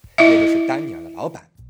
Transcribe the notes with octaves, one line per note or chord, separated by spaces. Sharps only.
E4 D#5 E5